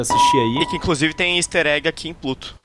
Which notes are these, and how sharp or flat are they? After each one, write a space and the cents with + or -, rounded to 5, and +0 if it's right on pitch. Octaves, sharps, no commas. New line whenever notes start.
B5 -25
B5 -15